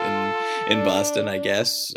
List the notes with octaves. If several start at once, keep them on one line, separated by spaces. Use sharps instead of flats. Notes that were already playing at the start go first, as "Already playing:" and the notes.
Already playing: F4 A4
D4